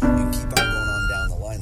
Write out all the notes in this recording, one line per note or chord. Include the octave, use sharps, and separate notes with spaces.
B2 D4
G5 F6